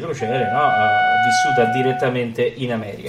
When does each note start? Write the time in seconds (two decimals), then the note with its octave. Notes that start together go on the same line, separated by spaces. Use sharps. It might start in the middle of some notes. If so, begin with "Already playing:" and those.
0.21 F#5